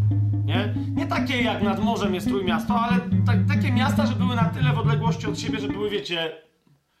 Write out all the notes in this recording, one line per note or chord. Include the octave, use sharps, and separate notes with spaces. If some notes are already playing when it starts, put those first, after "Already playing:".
Already playing: G#2
D4
D4
B3
C#4
C#4
B3
B3
A3
G#3
G#3
B3
A3
G#3
F#3
G#2 F#3
F#3
G#3
A3
G#3
A3
F#3
E3
D3
D3
E3
D4
C#4
D4